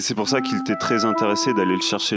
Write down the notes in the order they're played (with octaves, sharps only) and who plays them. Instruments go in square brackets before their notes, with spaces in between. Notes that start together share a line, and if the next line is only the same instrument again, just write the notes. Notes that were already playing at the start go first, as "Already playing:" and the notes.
[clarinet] C4
E5
E4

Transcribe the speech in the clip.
c'est pour ça qu'il était très intéressé d'aller le chercher